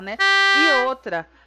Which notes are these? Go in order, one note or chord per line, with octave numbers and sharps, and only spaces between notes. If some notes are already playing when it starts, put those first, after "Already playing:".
G4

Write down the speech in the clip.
né? E outra,